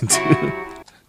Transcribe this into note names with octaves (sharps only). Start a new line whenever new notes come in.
F#3 E4 F#4 G4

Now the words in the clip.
into.